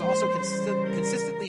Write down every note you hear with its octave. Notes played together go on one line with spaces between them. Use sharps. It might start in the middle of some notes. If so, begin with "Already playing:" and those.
Already playing: A#2 F3 G#3 C#4 C5
C#3 E3 G3 C5
A#4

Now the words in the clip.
also cons- consistently